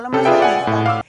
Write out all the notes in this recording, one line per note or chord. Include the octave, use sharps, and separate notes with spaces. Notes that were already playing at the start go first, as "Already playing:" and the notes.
C3 C#4 A4
F4 G#4 B4 E5 G5
D5 F#5 G#5
A2
F5 D6 E6